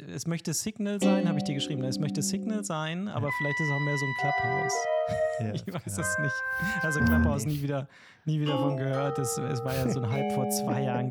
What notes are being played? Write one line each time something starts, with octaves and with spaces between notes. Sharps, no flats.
G3 C4 D4 F#4
B5
G4 F5 F#5
A#4 D#5 F5
C5 D#5
G5
E2 A#3
C#4 D4 E4 C5 G#5 A5
E5
A#4 G5 D#6 E6
G#3 G#4 D5 F#5